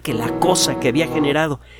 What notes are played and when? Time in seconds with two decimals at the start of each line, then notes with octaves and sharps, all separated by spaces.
0.09 B2 D#3
0.25 E3 F#3
0.42 E3 F#3
0.60 B2
0.77 B2
0.94 B2
1.10 D#3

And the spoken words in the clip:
que la cosa que había generado